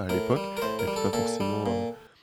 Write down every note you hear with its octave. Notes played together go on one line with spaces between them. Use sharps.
A2 A#4
G3
A#4
A2 C5
A#4
G3
A4
A#2 A4
G3
A#2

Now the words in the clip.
à l'époque. Elle n'était pas forcément